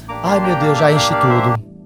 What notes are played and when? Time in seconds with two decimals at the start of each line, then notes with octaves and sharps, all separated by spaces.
0.09 A#3 D4 G4 A#5 D6
0.26 A5 C6
0.43 G5 A#5
0.61 F5 A5
0.78 E5 G5
0.95 D5 F5
1.12 D5 F5
1.30 C5 E5